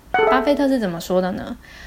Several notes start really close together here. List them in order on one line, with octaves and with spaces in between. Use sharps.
F#5 A4 G#4 E5